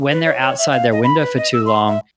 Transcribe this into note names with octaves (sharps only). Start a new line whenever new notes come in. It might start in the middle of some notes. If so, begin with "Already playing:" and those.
B4
C#5
C#5
E5
F5
D#5
B5
B4
D#5
E6
C6
E5